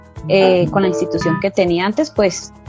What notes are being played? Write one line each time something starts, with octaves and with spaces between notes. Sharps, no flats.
D#3
C4 A4 A#4 F#5 G5 A5
D3 D#3 A3 B3 D#4
E4 A4 D5
C#3 E3 G3 B5 D#6 A6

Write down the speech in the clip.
eh, con la institución que tenía antes, pues